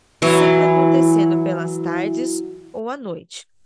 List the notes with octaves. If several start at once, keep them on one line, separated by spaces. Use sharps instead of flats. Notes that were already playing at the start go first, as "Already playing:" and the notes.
E3 F#3